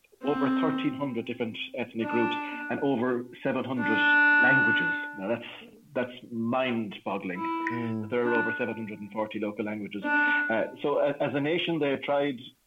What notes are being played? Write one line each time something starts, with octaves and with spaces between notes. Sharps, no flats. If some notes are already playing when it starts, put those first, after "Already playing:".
C4
D4
D4
E4
D4
D4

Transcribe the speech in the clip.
over 1,300 different ethnic groups and over 700 languages. Now that's that's mind-boggling. Mm. There are over 740 local languages. Uh, so as a nation, they tried.